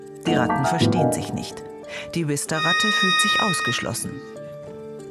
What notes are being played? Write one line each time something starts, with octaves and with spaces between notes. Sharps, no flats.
F#1 A3 D#4 A4 F#5 F7
F5 A5 A#5 D6 G6 B6
E5 F#5 G#5 A#5 D#6 F6
F2 A2 F3 B3
D4 A#4 D#5 F5 F#5 G#5
D#6 A#6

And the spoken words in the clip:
Die Ratten verstehen sich nicht. Die Wisterratte fühlt sich ausgeschlossen.